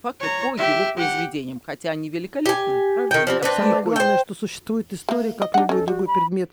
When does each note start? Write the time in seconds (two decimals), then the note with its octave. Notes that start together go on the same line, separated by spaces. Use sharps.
0.20 C#5 A#5
0.57 G4 E5
0.97 G4 F#5
2.46 G4 G#5
3.11 D#3 G5
3.27 F3 G3 C4
3.43 C4 D4 B4
3.96 C5 G5
5.09 A3 A#3
5.42 D#5
5.54 D4 D#4 F#5
5.69 C#4 D#4 A4
5.88 G3 F#4
6.07 B5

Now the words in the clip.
факты по его произведениям, хотя они великолепны, правда? Или там Самое Николь. главное, что существует история, как любой другой предмет,